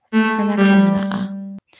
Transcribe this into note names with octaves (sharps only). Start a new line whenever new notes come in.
A3
G3